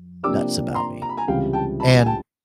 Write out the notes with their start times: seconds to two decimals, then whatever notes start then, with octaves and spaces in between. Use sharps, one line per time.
0.23 C3 F3 A#3 D4 G4 D6 E6
0.75 A#5 C6
1.02 A#5
1.09 B5
1.17 G#5 A#5
1.28 C#2 C3 E3 G3 F5 G5
1.53 G5 A5
1.80 A5 B5
1.99 G#5
2.06 G5 A5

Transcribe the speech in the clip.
nuts about me. Mhm. And